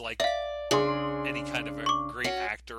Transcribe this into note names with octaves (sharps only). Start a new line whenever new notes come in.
D5 E5 F5
C#3 D4 G#4 C6
C#6 D6
C#4 F#4